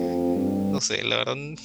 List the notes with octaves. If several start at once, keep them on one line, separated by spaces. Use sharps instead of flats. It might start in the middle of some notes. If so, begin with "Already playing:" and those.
Already playing: F2
G2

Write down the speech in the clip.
no sé, la verdad,